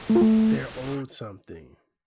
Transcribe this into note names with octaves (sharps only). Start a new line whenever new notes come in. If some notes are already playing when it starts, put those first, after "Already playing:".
A3
F4
A3